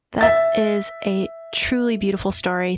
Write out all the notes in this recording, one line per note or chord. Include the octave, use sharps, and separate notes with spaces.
E5 A6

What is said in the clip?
That is a truly beautiful story.